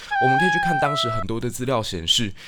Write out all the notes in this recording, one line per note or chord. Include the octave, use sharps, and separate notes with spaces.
G#5
G5
G#5
G5
E5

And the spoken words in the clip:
我们可以去看当时很多的资料显示，